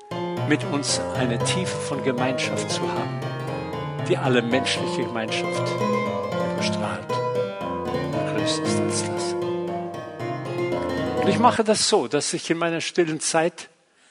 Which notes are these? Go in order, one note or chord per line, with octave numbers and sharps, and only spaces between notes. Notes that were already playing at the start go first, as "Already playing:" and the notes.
Already playing: G#4
F3
B2
G3
F2
C3
G2 B4
D3
G#2
D#3
G#2 C5
G#4
F3 F4
G4
C3
D#3
G4
F2 G#4
D3
C3
D#3
G2
F3
G2
F3
C5
B2 D5
C5
G#3 B4
C5
G2 D5
C5
F3
D5
G#2 C5
D#3
B2 B4
G3
F2
D3 B3
C4
D4
G2 D#4
D#3
G#2 F4
F3
G2
F3
G2
D#3
C3 F4
F3 G#4
F4
F2 D4
C4
D#3
B3
B3
G#2 C4